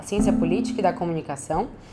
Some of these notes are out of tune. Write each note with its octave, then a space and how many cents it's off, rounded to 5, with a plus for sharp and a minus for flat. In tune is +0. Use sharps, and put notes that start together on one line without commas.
A3 +0 C4 -30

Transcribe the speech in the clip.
ciência política e da comunicação